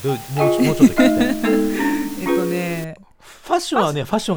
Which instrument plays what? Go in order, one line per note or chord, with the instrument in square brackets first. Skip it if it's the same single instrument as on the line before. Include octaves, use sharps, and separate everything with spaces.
[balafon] G5
F4 G#4 D#5 G5 G#5
A3 D#4 D#5
G#3 B3 D#4 A4
C#4 D4
C#4 F4 G#4 B4